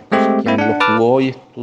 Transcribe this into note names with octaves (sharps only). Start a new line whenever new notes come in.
G#3 A3 C4 G4
A#3 C4 E4
D4 F#5
B4 A5 D6 F6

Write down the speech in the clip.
Entonces, quien lo jugó y